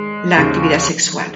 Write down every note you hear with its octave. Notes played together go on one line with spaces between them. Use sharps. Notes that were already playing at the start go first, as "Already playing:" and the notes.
Already playing: G#3
D#2 C#3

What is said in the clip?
la actividad sexual.